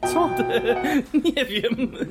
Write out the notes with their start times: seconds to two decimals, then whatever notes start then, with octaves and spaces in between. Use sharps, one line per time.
0.03 B2 G5
0.69 G5
0.76 F#5